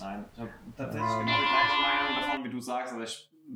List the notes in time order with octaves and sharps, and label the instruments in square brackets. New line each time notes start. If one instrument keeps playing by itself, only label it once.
[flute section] F4 B5
[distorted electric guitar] D4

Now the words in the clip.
Nein, ich habe tatsächlich Ähm. genau die gleiche Meinung davon, wie du sagst, aber ich